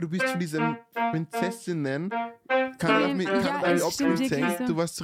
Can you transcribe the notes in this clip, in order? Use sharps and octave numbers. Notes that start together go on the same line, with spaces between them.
C4
A#3
A#3
A#3
A#3
C4
A3
G3
F3
E3
F3